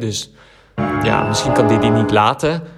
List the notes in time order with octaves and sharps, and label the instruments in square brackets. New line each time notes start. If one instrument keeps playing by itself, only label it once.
[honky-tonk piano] D2 [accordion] F5 C#6
[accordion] C3 E3 G#3 [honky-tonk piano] E7
[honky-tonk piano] D4 G#4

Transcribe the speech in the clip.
Dus ja, misschien kan die die niet laten.